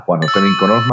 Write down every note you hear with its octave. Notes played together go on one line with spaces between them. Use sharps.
A6
E6
C#6
E6